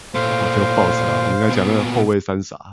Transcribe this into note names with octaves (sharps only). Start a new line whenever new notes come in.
A#2 A3 C5 F5
A#2 B3